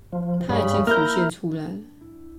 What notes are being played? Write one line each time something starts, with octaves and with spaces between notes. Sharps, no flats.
F3
G2 C#3 G3 B5
A#3 E4 A#4 A#5 F6 G6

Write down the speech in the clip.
它已经浮现出来了。